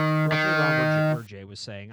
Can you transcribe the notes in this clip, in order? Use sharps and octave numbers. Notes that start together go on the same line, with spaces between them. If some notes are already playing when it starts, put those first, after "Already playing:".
Already playing: D#3
D#3